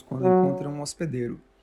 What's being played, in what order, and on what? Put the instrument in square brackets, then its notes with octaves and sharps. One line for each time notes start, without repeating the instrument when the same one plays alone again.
[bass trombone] F#3